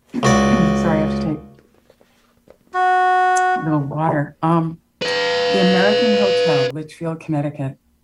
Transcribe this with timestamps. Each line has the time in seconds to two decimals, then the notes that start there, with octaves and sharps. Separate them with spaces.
0.23 C#2 F#4 D5
2.74 F#4
5.02 B4 F5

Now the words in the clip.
Sorry, I have to take a little water. Um, the American Hotel, Litchfield, Connecticut.